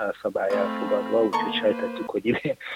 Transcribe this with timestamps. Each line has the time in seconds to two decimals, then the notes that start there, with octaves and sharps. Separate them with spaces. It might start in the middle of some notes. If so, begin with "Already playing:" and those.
0.50 G#3 A3 C4 F4 B5
1.33 D#3 A#3 B3 A4 A#5 C#6
1.71 B4 C5